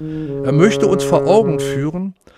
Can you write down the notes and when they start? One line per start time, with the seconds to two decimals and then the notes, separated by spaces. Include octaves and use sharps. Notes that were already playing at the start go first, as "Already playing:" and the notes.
Already playing: D#3
0.26 C#3
1.41 C#3